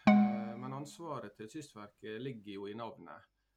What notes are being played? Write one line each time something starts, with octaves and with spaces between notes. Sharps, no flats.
G#3 F#5